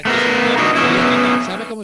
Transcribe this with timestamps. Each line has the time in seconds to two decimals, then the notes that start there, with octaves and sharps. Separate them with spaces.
0.05 A3 B3 A#4
0.57 D4 D#4 F#4
0.75 B3 C#4 E4